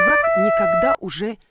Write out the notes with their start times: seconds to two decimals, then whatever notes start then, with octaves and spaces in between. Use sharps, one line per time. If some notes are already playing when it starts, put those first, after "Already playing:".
Already playing: D5
0.24 E5